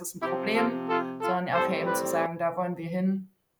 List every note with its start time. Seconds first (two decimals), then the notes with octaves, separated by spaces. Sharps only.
0.22 C3 F3 C4 E4 G4
0.55 F4 A4
0.88 F4 A4
1.21 F4 A4
1.54 A2 G3 C4 A4 C5
1.87 G4 B4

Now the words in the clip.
ist ein Problem, sondern auch ja eben zu sagen, da wollen wir hin.